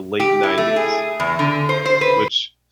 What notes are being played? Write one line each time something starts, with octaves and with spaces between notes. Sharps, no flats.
G4
E4
A3
G#4
E2
D3
C5
C5
B4